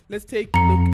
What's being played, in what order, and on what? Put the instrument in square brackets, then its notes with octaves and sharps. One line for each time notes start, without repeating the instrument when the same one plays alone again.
[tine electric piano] F2 [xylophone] A#5 C#7